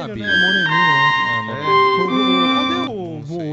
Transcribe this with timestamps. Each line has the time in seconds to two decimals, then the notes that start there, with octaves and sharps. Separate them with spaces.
0.24 G6 G#6
0.69 A#5 C6
1.65 G4 C6
2.08 C4 D6